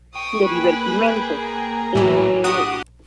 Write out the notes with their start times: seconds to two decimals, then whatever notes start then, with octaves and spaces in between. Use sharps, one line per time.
0.15 C#5 G5 C#6 D#6
0.45 A#3 G#4 B4
1.43 A#5
1.95 D#2 A2 E3 G3
2.44 D4 F#4 G4 D#6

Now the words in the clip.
de divertimento. Eh,